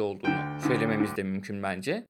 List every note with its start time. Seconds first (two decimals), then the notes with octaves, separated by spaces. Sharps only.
0.24 D2 D3 G5
0.62 D2 D3
1.00 D3